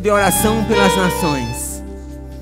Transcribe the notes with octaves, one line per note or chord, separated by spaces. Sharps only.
G#5
A#4 B4
A5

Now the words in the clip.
de oração pelas nações,